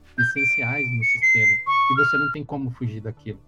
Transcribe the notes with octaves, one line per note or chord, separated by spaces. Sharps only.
G6
D7
C#7
C7
C#6
F6